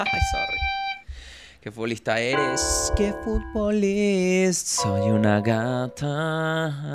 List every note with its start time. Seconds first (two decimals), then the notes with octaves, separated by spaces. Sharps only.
0.07 G5
2.33 D2 E4 G5 C6 F#6
4.78 B4 C#5 F5 B5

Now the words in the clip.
Ay, sorry. ¿Qué futbolista eres? ¿Qué futbolista? Soy una gata.